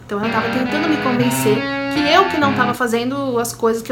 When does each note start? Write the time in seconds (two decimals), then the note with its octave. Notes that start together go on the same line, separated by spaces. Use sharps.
0.23 G3 A#3
0.66 G#3 B3
1.19 C3 A#5
1.56 C#4
1.96 F4 A4
2.43 G#2 C#3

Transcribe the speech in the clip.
Então ela estava tentando me convencer que eu que não estava fazendo as coisas que